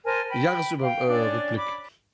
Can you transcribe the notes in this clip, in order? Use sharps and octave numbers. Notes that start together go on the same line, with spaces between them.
A#4 C5 G#5 A5
G5 B5
F5 G5
C#4 D4 D5
B5 D6